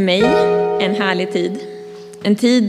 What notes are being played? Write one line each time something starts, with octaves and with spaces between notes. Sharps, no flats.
F3 G#4 A#4 D#5 F#5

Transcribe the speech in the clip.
mig är en härlig tid. En tid